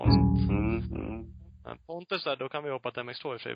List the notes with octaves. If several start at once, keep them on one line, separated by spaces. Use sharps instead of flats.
D#1 B1 G3 C#4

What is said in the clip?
Mm, mm, mm. Pontus där, då kan vi hoppa till MX2 i och för sig.